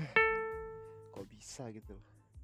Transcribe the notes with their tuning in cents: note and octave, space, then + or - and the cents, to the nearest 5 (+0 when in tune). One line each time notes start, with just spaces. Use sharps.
A4 +15